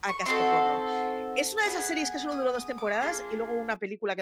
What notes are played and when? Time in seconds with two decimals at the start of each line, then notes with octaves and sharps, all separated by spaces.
0.09 C#6
0.26 C4 D#4 F#4 A4 C6
1.63 B3 E4 G#4
2.32 D#6
2.55 D#6
2.78 D6
3.01 A#3 D4 F4 G#4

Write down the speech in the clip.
a casco porro. Es una de esas series que solo duró dos temporadas y luego una película, que